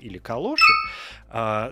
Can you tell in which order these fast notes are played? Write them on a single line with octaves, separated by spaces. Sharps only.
E7 E6 D#6 C#7